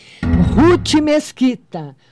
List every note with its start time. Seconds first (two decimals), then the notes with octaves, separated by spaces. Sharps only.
0.23 E2
0.33 F3
0.43 G#2